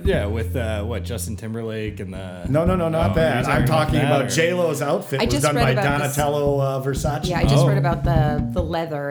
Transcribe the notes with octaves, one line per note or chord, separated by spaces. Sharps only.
E2
F2
F#2
G2
G#2
G2
G#2
G2
A#2
B2
C3
B2
C3
B2
B2
C3
C3
C3
A#2
C3
C#3
C3
D#3
C3
C#3
D3
C#3
C3
B2
A#2
F2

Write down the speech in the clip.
it. yeah, with uh, what Justin Timberlake and the No, no, no, not Oh, that. you're I'm talking that, about, or- J Lo's outfit I was just done read by about this- Donatella uh, Versace. Yeah, I just Oh. read about the the leather